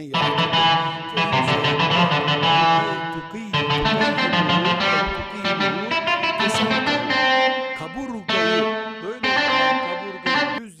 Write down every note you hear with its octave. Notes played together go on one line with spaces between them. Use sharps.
E3
D3
E3
E3
E3
C3
D3
D3
E3
E3
F3
D3
D3
E3
D3
D3
A3
D4
C4
F3
F3
F3
G3
G3
G3
E4
F4
E4
A3
A3
C4
D4
C4
A3
C4
D4
C4
C4
D4